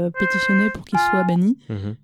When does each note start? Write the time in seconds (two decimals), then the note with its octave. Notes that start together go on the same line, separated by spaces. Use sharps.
0.16 C5
0.95 F4 G#5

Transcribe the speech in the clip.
pétitionner pour qu'il soit banni mhm.